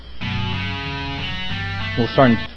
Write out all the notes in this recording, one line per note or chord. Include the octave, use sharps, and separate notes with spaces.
G1 G2 B2 F#3 A3
C#3
E1 E2 D3
F#3
G1 G2 E3 G3 B3
A3
E2 C#3 G3 D4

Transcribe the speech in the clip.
We'll start in